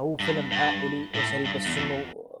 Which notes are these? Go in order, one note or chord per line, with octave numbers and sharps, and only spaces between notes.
G2
G2
A2
G2
E2
F2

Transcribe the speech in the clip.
هو فيلم عائلي أسري بس إنه